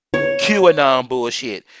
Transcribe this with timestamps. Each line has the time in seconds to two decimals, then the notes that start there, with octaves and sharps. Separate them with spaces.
0.14 C#5